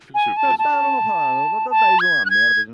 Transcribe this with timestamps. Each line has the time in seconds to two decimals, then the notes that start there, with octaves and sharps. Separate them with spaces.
0.14 G#5
0.37 A5
0.59 A5
1.70 A5
2.00 G#6
2.25 F#6
2.30 G#6